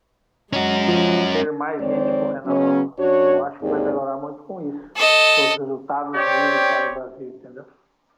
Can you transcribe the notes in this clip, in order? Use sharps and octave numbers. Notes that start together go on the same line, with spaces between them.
F#3 G#3 C#4 F#4 D#5 A#5
F3
F2 D#3 G#3 C4 C#5 D5
C#3 F#3 B3 C#4
F#2 D4 F#4 C#5
D#2 G#2 D#3 C4 G#4 D5
A4 D#5
C4 G4 C#5 D5